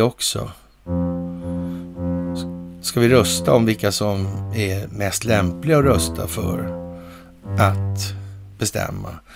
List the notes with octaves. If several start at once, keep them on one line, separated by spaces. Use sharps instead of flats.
F2
F2
F2
F2
G2
F2
E2
F2
G2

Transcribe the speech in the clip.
också? Ska vi rösta om vilka som är mest lämpliga att rösta för att bestämma